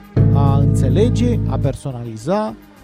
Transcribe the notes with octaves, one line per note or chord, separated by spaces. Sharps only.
G#1 C#3 E3 A3